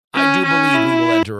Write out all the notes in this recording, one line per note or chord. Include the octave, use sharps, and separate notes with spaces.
C#4
C#4
E4